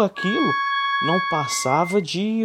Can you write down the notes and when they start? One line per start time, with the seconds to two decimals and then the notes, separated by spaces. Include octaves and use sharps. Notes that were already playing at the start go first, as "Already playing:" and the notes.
0.17 C#6 G#6
1.50 C7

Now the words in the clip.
aquilo não passava de